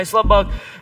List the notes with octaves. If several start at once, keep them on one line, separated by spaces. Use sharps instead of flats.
G1